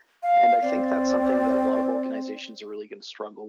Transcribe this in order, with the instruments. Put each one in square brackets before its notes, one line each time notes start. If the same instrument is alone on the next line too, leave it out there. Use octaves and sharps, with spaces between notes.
[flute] F5
[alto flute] C4 [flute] D5